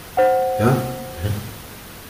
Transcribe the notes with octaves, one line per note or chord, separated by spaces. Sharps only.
C5 F#5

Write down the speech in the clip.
ja.